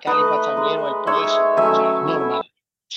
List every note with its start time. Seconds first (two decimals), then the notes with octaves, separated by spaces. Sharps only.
0.07 A3 D#4 B4 D#5
0.57 G#3 D#4
1.07 G#3 D#4 C#5 E5
1.57 F#3 A3 C#4 E5 G#5
2.07 A3 E4